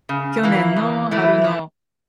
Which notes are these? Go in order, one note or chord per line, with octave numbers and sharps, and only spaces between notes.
C#3
E3 A#3 E4
E2
E3 A3 E4
E3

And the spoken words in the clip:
去年の春の